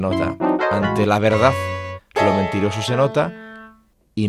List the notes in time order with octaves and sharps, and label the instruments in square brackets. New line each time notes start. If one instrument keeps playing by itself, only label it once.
[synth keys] F#2 E4 C6
E3 F#3 C4 D4 D#4
F#4 A4 A#4 C5 C#5 D#5
A1 G#3 F4 F#4 B5
[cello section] F#2 [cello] B4 C#5
[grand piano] G#4 A4 C#5 D#5 E5
A3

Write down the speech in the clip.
nota. Ante la verdad, lo mentiroso se nota y